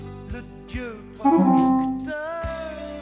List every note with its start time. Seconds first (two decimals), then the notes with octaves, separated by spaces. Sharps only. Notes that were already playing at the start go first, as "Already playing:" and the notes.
1.25 C#4
1.31 E4
1.38 F#3
1.44 C4